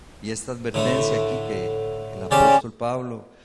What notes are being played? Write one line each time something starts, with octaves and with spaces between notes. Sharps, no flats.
A2 D3 A3
C#3 C#4 G4 C5 D5